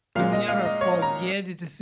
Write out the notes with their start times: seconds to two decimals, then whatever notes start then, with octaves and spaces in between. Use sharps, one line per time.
0.15 A#2 G#3 F5
0.32 D#5
0.48 F5
0.65 D#5
0.81 C#5
1.02 A#5